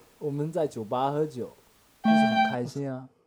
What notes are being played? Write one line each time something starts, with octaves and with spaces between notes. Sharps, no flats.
A3 E5 G5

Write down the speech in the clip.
我们在酒吧喝酒，就是很开心啊。